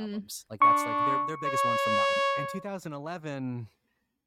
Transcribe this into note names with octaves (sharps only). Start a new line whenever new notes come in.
D4 C#6
C#5